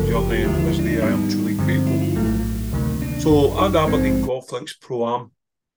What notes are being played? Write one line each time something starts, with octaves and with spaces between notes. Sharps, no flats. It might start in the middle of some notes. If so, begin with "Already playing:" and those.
Already playing: G1 F#2 C#3 F3 A#3 A4
G4
F4
D#2 D3 F3 G#3 E4
E4
D4
D#4
G#2 D#3 G3 B3 D#4
G2 D3 F3 G#3 C4
E4
F4
A#1 A2 F#3 A3
D2 C3 D#3 F#3 A#3
D4
G#1 F#2 D#3
D#4
A#1 G#2 F3 G#3 C4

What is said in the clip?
journey, and to this day, I am truly grateful. So at Aberdeen Golf Links Pro Am,